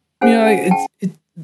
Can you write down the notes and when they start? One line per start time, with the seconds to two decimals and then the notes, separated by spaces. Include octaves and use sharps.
0.21 C#4 E4 G#4 C5 F#5 G#5
0.46 F#5 G#5
0.71 G5 A5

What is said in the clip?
you know, it's it,